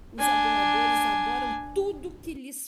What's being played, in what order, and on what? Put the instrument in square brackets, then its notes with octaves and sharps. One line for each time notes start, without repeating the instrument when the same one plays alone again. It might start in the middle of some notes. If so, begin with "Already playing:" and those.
[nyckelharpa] D4 G#5